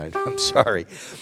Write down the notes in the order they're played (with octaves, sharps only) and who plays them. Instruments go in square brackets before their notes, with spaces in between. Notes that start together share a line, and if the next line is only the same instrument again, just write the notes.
[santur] G4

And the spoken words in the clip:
I, am sorry.